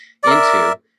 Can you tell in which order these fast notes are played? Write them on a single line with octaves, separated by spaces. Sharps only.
D5 A#4 E5